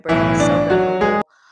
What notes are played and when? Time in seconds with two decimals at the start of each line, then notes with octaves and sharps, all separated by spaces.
0.09 B1 A2 E3 E4
0.40 D4
0.70 F#3 F#4
1.01 G#3 G#4